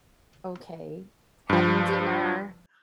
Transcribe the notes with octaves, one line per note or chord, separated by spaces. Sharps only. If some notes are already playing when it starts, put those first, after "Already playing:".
G2 F3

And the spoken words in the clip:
Okay. Having dinner